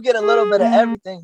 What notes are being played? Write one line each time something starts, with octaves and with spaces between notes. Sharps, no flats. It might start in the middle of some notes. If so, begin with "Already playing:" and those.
G#4
A#3